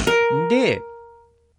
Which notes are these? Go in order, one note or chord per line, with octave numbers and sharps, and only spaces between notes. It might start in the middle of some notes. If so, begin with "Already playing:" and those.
A#4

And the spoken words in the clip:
で、